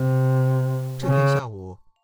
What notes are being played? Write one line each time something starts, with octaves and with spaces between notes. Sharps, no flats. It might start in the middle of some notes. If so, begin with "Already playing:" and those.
Already playing: C3
C#3